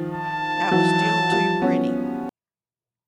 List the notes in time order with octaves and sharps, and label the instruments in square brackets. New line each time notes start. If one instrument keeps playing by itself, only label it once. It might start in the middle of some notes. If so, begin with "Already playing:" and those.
Already playing: [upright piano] D#3 F3
[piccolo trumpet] A5
[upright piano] E3 F#3
F3 G3
B3 C#4